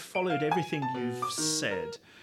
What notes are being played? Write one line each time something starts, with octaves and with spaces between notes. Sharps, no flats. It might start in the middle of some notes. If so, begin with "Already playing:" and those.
D7
F5
G#5
A5
B2
D6
D#3
A#4